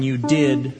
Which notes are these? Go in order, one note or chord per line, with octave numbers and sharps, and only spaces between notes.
D4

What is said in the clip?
you did